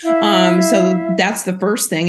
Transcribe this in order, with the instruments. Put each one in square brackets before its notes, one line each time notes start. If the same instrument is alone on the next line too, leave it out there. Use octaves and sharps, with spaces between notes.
[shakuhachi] E4 [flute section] E5 F5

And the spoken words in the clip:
Um, so that's the first thing.